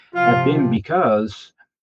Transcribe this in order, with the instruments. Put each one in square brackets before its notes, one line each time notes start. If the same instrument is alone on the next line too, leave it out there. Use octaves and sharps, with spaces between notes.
[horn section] C3 F3 F4